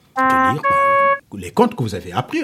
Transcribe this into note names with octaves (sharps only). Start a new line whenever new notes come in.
C4
C#5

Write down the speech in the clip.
de lire ben, les contes que vous avez appris.